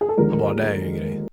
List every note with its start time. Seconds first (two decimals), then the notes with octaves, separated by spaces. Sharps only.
0.01 G#4
0.09 A4
0.17 D#2 D3 F3 G#3 A#4